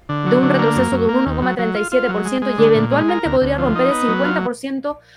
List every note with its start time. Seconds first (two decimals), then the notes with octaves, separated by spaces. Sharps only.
0.09 D3
0.26 F#3
0.42 D3
0.59 A#3
0.76 F#2
0.92 F#2
1.09 A#3
1.26 D#2
1.42 F#3
1.59 F#3
1.75 F4
1.92 F4
2.09 F#3
2.25 G#3
2.42 G#3
2.58 D3
2.75 A#2
2.92 G#3
3.08 A#4
3.25 D2
3.41 D2
3.58 F3
3.75 D#4
3.91 B3
4.08 F#3
4.25 F4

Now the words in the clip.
de un retroceso de un 1,37% y eventualmente podría romper el 50%